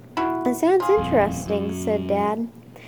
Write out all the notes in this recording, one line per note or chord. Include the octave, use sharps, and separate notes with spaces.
E4 F#4
F4 G#4
D#1 F2
F#2